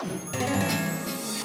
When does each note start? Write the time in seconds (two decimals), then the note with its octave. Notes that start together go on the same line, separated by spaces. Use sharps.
0.33 C3
0.40 B3
0.47 C#4
0.54 G2
0.61 E3